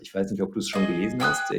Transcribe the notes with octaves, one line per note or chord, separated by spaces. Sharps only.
G#4 D#5
G#4 G5 D#6 F#6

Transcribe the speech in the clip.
Ich weiß nicht, ob du es schon gelesen hast. Der